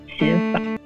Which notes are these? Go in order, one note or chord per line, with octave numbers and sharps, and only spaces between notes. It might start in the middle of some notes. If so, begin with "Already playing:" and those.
A3